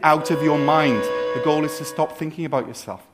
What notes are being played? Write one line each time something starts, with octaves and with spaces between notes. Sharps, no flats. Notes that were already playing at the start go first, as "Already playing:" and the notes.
D#4 B4 C#5